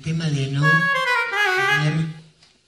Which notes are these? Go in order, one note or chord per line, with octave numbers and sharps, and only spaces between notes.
C#5
C#5
C5
B4
A#4
G4
G#4
F#4
G4
G#4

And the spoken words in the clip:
tema de no tener